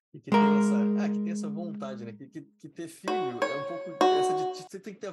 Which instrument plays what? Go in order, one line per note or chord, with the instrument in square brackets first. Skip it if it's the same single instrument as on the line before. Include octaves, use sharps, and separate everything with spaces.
[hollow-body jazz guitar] G#3 A#4
[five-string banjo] F#4
C#5
F#4